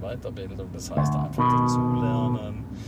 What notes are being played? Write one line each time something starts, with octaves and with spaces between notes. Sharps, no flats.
D2
B2 D#3